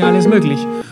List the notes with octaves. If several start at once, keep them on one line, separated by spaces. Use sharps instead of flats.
A#3 G#4
A#3